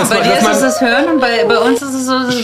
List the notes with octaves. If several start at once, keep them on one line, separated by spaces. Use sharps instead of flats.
F5
C#5
D#5
F5
C#5
C5
A#4
G#4
A#4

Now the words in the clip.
das bei dir ist es das Hören und bei, bei uns ist es so diese